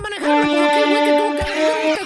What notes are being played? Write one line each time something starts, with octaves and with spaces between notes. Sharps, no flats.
D4
D#4